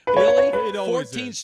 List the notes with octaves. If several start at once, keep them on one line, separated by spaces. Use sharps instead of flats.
B4
C#5
C#5
C#5
B4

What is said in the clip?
It- really? it 14 is.